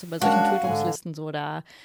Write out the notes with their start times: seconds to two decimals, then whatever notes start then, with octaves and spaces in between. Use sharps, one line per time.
0.22 G#3 C#4 D4 F#4 A#4 F5
0.64 G#2 D3 G#5